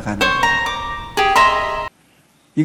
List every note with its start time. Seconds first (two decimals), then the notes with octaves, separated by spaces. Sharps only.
0.21 C5 C#5
0.43 A#5
0.66 D6
1.17 G4 G#4
1.36 D#5 E5 A#5 C6